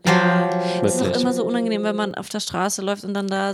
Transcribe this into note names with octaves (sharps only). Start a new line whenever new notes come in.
F3 F#3 G4 C5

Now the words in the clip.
Ja, es ist auch immer so unangenehm, wenn man auf der Straße läuft und dann da